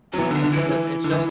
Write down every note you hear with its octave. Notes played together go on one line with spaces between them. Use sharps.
F#3 C#4
E3 B3
D3 D4
D3
E3 E4
E3
D3
E3